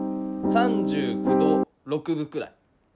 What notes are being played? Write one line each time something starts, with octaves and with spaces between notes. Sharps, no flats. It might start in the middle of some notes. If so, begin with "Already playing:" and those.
Already playing: G3 C4 D#4 G4
G3 C4 D#4 G4
G3 C4 D#4 G4